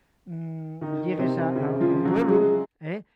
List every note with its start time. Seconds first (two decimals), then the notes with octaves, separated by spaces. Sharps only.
0.81 D#3 D#4
1.18 C3 C4
1.55 C#3 C#4
1.80 F3 F4
2.04 F#3 F#4
2.30 G#3 G#4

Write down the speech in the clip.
Mm, llegues a, un pueblo, ¿eh?